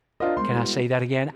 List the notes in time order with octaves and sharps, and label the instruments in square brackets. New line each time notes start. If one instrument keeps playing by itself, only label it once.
[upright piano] D4 F4 D#5 [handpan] A#4 C5
[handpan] G3 G#3 B3 [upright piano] C6
[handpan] E4 F#4